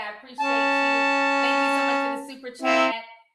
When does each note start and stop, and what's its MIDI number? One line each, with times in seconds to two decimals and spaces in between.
0.40 2.26 61
0.40 2.26 81
2.62 2.87 60
2.62 2.87 64